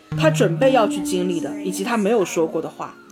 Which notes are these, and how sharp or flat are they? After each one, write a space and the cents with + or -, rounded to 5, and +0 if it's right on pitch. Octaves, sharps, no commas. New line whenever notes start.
D#3 +0
D4 +0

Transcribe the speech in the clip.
他准备要去经历的以及他没有说过的话。